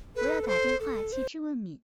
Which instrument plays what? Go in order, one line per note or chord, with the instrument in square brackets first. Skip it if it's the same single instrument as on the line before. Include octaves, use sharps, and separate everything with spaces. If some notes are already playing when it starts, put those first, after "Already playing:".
[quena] A4 [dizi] B4
[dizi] B4
C5
[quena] A4
C5